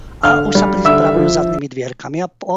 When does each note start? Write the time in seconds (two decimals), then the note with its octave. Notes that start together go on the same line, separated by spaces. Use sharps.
0.23 D3 F5 F6
0.55 G3
0.85 D3 E5 E6
1.16 F3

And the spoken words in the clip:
a už sa pripravujú zadnými dvierkami a